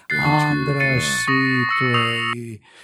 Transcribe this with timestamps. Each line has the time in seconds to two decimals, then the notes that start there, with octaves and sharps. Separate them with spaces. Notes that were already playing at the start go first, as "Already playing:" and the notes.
0.10 F#6 A6 C7
0.25 C#6
0.80 A6 C7 C#7 D#7
1.27 C#6 D#6 A#6
1.69 C#6 E6 C#7
1.94 C#6 D#6 E6 A6 C7 F7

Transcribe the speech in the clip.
Andraš, svi, tu je i